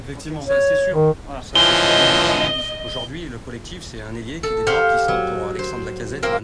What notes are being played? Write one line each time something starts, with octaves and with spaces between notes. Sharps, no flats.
C#5
D#3
G#2 D3 E3 F3 C#5 D#5 G7
A4
G4 C5 F5 F#5
F#3
C5
A#3 C4 A#4